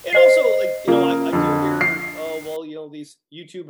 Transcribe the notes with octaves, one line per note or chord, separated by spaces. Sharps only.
C5 D#5 C7
C#3 A#3 F4
F2 D3
C7